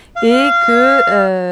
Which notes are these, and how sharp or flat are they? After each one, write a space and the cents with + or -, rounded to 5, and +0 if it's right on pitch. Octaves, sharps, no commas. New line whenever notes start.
F5 -20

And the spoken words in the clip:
et qu'il